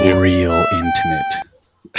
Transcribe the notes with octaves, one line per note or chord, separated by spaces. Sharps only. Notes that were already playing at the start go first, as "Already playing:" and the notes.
Already playing: D5
E5
G5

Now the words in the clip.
you- real intimate.